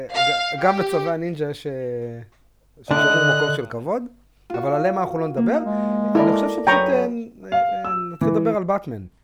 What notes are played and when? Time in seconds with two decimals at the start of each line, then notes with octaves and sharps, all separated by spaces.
0.13 F5
0.58 G4
2.91 D3 D4 D#5 F#6
4.50 F4 F#4
5.37 A#3
5.64 G#3
6.15 E4 A4 A#4 D5
6.67 F#2 B4 G5 A#5 C#6 D#6
7.52 F5
7.85 E6
8.21 E3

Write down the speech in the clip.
גם לצווי הנינג'ה יש שמור מקום של כבוד, אבל עליהם אנחנו לא נדבר. אני חושב שפשוט אה, אה, נתחיל לדבר על באטמן.